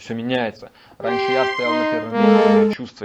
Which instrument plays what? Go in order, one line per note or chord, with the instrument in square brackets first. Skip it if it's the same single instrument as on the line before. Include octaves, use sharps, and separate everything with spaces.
[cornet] G4 [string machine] C6
[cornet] D#4
[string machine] G#3 A4 [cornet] A#3